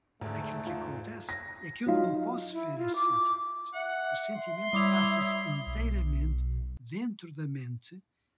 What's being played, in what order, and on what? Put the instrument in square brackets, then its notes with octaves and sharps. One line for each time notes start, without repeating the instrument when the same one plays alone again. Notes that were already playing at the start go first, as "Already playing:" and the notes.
[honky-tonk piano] E2 D3 [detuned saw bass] G#2 [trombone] A3
[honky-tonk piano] E2 [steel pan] F4
[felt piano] A#6
F#3 D#4 F4
D#4
[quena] E4
F4
D6
[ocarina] E5 [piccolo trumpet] F#5
[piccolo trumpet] C6
[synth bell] G3 D6 F7 [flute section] E4 C#5 D#6
[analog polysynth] B1